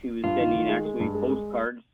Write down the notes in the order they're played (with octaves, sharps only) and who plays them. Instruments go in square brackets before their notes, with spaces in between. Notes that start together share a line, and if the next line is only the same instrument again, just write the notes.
[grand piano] G2 [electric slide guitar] F4
[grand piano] D#3
D#3
G#3
G#3
G2
G#3
G#3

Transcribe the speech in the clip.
He was sending actually postcards.